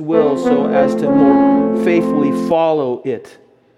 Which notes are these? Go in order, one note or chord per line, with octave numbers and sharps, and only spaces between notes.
A3 C4
F3
B3
A3
C4
F3
C4 C#4
F3
A3
F3
C4
F3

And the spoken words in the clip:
will so as to more faithfully follow it.